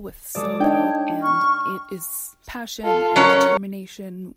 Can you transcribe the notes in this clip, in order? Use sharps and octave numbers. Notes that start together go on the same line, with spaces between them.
G#3 A4 D5 D6 D#6
D4 D#4 C#5 D#5 G5 A5
C#6 F6
F4 A4
F#3 C#4 A#4 C#5